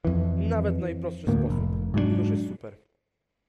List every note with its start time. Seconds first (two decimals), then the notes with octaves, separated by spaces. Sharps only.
0.05 F2 E3
1.27 D2 A2 A#3
1.50 F1
1.94 G#2 F#3 G3 D4